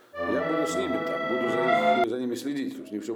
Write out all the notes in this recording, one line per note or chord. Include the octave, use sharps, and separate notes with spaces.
F2 D5
E3 E5
F2
E3
D2
C3 E3
D2 F5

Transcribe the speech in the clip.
я буду с ними там, буду за, их, за ними следить, чтобы с ними все